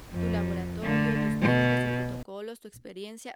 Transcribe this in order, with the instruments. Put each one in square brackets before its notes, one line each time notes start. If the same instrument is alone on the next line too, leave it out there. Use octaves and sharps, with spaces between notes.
[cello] F2
D3 A3
B2